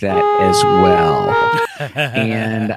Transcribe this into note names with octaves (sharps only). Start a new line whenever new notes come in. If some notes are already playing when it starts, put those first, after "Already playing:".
G#4
A#4